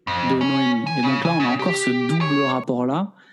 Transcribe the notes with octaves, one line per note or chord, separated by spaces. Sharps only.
F2
C#4
G#5
C#3
G#5
C#3
G4
C#5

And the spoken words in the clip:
de Noémie. Et donc là, on a encore ce double rapport-là.